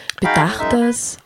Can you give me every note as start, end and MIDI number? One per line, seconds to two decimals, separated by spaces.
0.24 0.41 63
0.24 0.41 66
0.24 0.41 68
0.24 0.41 77
0.24 0.41 79
0.24 0.41 83
0.46 0.57 45
0.59 0.73 42
0.59 0.73 56
0.59 0.73 63
0.59 0.73 76
0.81 0.94 71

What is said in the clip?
Bedachtes.